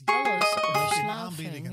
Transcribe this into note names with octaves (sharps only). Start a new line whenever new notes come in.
G#4 C#6
G#4
D#5 D#6
D#5 D#6
C#6
G#4 D#6
G#4